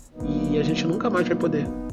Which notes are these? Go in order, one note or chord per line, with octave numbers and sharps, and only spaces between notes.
D3 F#3 A#3 B3 D#4
A#2 F#3 A#3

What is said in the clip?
e a gente nunca mais vai poder